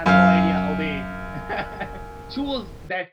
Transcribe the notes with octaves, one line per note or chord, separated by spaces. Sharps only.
F#2 F5